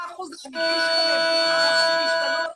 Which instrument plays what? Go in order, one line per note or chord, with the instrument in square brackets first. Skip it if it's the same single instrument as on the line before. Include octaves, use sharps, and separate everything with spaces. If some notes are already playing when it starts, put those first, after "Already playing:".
[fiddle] E4 F#6